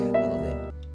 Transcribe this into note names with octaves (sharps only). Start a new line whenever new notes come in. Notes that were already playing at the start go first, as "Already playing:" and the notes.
Already playing: B2 G3 A#3
E5